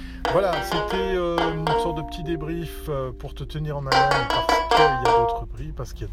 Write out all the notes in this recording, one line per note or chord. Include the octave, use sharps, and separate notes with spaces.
E3
G3
G#3
A#3
G#3
A#3
C4
C#4
E4
E4
A#3
C4
A#3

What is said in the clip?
Voilà, c'était une sorte de petit débrief pour te tenir en haleine parce qu'il y a d'autres prix, parce qu'il y a